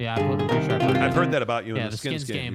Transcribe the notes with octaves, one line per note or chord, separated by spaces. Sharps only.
G2 D3 G#4
G#4
C2 C3 D#3 A#4
G4
C2 C3 D#3 F4
G4
F4
C3 D#3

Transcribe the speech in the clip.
Yeah, I put, I'm pretty sure I put it in. I've heard that about you yeah, in the, Skins, game.